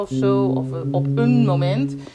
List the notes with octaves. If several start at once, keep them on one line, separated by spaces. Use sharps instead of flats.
C3
C#3